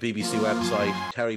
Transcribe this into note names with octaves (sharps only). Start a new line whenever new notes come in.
F3 A#3 F4
F#2 G#5 C6